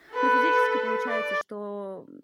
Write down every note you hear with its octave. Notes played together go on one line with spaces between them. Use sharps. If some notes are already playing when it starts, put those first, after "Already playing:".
A4 B4
D5